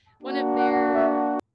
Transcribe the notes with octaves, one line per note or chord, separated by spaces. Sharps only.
A#3 D4 F#4
F#5
E5